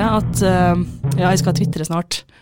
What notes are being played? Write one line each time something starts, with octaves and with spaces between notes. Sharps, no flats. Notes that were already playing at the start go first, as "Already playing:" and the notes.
E1 A#1 B3
C3 E3 C#4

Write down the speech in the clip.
at ja, jeg skal tvitre snart.